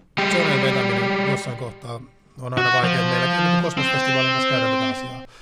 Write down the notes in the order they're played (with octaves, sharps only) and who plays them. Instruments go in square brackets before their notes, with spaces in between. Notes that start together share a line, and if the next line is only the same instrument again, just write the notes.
[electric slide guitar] G3 G#3 G4
[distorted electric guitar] F#4
F3
C4